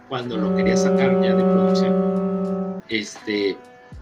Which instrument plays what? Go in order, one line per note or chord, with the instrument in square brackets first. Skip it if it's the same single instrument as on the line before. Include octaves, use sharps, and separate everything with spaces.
[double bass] F#3 G3